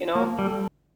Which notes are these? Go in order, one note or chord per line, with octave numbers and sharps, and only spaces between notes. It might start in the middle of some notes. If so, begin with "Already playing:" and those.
F3 A#3
G3
A4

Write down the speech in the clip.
You know,